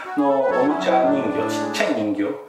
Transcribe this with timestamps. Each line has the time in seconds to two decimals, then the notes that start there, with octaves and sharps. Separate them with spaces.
0.06 F#4
0.18 G#4
0.28 A4
0.39 B4
0.50 F#3 A4 C#5
0.68 C#4 E4
0.78 F#3
0.87 C#4 E4
1.05 A2 D4
1.33 A2
1.61 G#3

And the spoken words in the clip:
のおもちゃ人形ちっちゃい人形